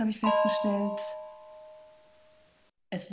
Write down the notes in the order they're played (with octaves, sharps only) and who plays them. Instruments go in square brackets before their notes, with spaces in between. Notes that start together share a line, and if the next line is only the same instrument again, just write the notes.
[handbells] D#5 A5 B5 C6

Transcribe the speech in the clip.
habe ich festgestellt, es